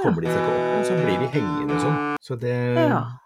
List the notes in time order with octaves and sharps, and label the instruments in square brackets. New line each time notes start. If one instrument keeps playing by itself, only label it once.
[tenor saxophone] B2 [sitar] E3
[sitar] E3
D3
[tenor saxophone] D3 [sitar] E3